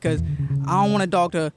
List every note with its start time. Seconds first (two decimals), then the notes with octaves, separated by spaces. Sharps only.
0.06 B2
0.17 E2
0.28 D3
0.39 C#3
0.50 C#3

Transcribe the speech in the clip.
Cause I don't want a dog to.